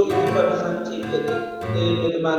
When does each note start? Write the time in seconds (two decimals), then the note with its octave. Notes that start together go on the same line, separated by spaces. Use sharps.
0.10 C#3 E3 F#4
0.27 A3 C4
1.03 D3
1.28 F4
1.61 F#2 A2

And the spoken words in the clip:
ඉති පට සංචීකති ඒ ප්‍රථම